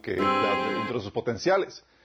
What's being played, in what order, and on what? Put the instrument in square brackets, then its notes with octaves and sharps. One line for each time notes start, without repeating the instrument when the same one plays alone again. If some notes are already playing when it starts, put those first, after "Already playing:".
[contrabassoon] G2 [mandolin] A3 E5 [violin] C4 G#4